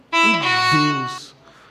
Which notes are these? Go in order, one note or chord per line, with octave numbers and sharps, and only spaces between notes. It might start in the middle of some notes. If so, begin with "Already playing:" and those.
E4
F#4